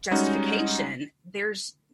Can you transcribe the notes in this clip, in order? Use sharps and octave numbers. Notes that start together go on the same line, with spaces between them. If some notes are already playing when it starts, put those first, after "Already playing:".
G3 G#3 C#4 D#4 F#4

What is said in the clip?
justification, there's